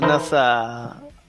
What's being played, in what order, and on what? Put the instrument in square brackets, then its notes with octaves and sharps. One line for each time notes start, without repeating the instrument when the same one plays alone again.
[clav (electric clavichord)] E3 D#4 E4 A#4 C5